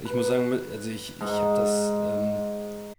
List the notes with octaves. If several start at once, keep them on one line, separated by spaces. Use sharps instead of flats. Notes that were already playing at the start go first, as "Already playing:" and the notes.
B4
G#2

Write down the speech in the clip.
Ich muss sagen, also ich, ich habe das. Ähm